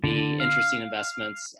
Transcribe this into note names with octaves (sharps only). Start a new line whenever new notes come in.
D3
F5